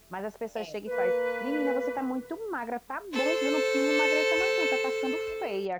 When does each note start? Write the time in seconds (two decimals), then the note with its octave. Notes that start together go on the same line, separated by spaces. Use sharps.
0.88 A#3 B4
3.14 A4 C5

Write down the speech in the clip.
Mas as pessoas é. chegam e fazem: Menina, você tá muito magra, tá bom, viu? Não, não emagreça mais, não, já tá ficando feia.